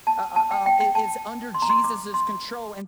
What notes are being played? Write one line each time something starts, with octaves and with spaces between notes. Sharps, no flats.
A5
A5
G5
G5
G5
A5
C6
A#5
C6
D6
C6